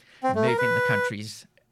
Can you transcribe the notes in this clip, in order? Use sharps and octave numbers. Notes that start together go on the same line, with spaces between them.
C4
A3
A#4
B4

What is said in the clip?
and moving the country's